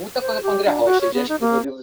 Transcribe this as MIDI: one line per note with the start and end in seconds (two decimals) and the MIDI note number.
0.21 0.39 72
0.43 0.62 67
0.66 0.80 62
0.85 1.00 66
1.01 1.13 73
1.14 1.26 59
1.29 1.36 63
1.40 1.58 58